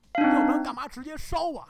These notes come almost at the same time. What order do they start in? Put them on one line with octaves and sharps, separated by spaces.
F5 D4 D#4 C4